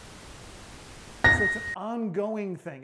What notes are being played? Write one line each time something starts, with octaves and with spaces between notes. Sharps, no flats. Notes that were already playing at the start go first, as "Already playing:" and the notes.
A#6